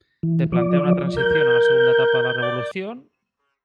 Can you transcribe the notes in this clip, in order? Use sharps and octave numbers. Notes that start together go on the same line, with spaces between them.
E3
F3 D5
A#4 G6
D5